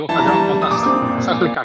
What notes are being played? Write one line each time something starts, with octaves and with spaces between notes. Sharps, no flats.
E3 A5
A#5
G3 A5
G3
G3
D#6
A#2 D6
C4
A#2
A#2
A#2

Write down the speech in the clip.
vou fazer uma cotação. É só clicar